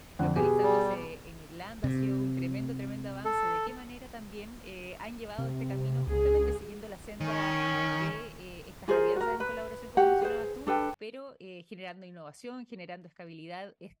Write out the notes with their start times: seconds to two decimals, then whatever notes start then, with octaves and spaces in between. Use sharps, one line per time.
0.19 F2 D3 F#5
0.36 B2 B3 G4 G#4
0.63 G3
1.84 C3
3.25 A4
5.38 C3
6.07 C#2 G#4
7.20 D#3 C#4
8.88 F4 G#4 A#4 C5
9.16 F#4 A#4
9.40 B4
9.97 F#4 G4 F#5
10.21 G#4 B4 C5
10.67 D4 A4 B4 G5